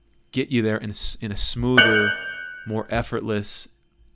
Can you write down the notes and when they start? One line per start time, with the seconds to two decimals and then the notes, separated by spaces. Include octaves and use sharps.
1.77 F#6 G6 C#7 F7 F#7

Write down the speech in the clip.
get you there in a, in a smoother, more effortless,